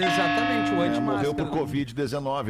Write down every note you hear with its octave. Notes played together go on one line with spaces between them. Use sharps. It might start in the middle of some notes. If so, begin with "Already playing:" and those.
D4 F5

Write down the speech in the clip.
Exatamente, o É, anti-máscara. morreu por Covid-19.